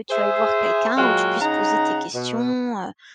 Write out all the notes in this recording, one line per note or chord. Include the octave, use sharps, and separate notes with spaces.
G#4 C5 E5
A#2 F#3 G#3 F#4 F5 G5
C#3 D#4 F#5 A#5
B2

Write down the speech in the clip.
tu ailles voir quelqu'un où tu puisses poser tes questions,